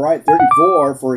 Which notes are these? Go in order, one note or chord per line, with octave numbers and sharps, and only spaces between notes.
G#5
F#5
D6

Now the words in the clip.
right, 34. For